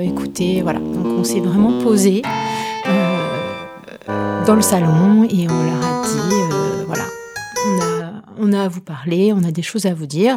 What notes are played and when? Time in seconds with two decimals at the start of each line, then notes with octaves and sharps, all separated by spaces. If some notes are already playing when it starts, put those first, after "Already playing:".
0.05 C#2
0.37 A1
0.55 D#2
1.04 A#2
1.28 A#2
1.57 E1
1.68 B2
2.24 F#2 A#2 C#3 A3 A4
2.85 C4 E4 C5 D6
4.08 G#2 B4 D5 G5
4.49 F#2
4.80 D#1 A#3 B4 G5
5.49 B2
5.82 B3
6.03 A3
6.18 G#3
6.31 B4
6.51 G3
6.95 A#4
7.36 G#5
7.56 B4
7.81 A4